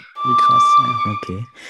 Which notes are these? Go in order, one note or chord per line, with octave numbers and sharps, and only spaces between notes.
D6